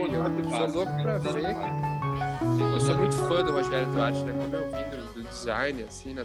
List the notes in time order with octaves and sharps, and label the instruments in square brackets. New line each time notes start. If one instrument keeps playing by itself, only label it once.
[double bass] E3 [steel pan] D5
[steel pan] D4
A5
D4
[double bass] D3 [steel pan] F#5
[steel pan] B4
[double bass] E3 [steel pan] F#4
[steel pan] F#5
[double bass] D3 [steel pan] A5
[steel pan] A5
[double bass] C#3 [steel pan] C#6
[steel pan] F#5
[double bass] B2 [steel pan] E4
[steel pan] G#4
[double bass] C#3 [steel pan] G#4
[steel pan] G#4
F#4
F#4
[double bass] C#3 [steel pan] F#4
[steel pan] F#4
C#4
C#5
C#4
C#5
E5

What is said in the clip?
Eu sou louco né? pra ver, passa. Eu sou muito fã do Rogério Duarte, né? Como eu vim do, do design, assim, né?